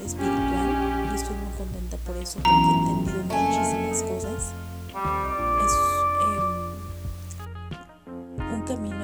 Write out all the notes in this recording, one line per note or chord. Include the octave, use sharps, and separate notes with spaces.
C#4 G4
B1 F#2 E3 A#5
F#1 A3 G#5
G3
D5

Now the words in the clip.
espiritual y estoy muy contenta por eso porque he entendido muchísimas cosas. Es camino